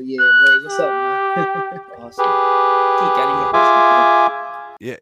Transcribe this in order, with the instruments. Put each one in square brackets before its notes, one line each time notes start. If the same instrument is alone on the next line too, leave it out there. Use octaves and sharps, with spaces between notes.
[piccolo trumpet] F#6
G4
[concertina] G4 G#4 B4
F4 G#4 E5 G#5 D6